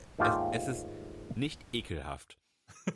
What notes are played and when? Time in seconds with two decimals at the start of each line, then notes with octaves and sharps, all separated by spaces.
0.19 D#2 G#2 A3 F4 G4